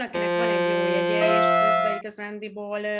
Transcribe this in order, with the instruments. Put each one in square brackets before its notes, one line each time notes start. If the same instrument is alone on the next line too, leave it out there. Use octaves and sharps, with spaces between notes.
[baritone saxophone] F3
[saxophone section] F4 E5